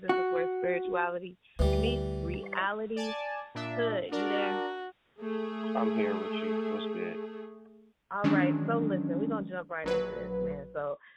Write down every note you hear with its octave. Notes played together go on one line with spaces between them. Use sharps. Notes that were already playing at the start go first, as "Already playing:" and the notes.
F#4
D2 E3 G3
D5 G#5 A5
A#2 D4 E5
D4 F#4 A#4 D5
A3 G#4
D#3 E3 F#3 G#3 C#4 D4
A#1 F#3 B4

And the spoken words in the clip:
This is where spirituality meets reality. Hood, you there? I'm here with you. What's good? All right. So listen, we're gonna jump right into this, man. So